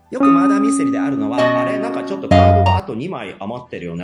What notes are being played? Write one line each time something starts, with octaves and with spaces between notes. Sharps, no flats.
C#4 D#6
B2 F#4 D#5
F#2 D#5 F5
A#5